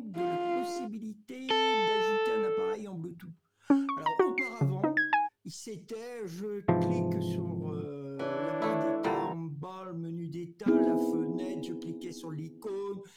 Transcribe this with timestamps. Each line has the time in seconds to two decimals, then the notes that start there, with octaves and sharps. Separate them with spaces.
0.17 F4
1.50 A4
3.70 C#4
3.89 C#6
4.06 A#5
4.19 F#4
4.38 C7
4.61 C#3
4.84 D#4
4.97 G#6
5.13 G#5
6.68 G#2 C3 E3 F3
8.19 E3 D4 C#5
8.62 A3 E4
9.04 A#2 D3 G3 A#5
10.66 B3 C4 D#4 E4 G#4